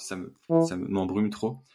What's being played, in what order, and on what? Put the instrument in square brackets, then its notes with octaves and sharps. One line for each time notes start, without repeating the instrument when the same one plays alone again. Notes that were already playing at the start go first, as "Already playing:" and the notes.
[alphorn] E3